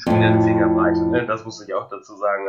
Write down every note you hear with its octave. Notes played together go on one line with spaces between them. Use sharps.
F2 A2